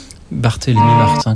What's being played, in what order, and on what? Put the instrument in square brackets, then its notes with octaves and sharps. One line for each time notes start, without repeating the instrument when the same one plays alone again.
[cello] D3 A#3 [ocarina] A#5